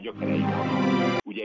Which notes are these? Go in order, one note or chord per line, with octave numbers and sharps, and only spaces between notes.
G#2 D#3 G3 C4
B2 G3 C4 F4 B5 D6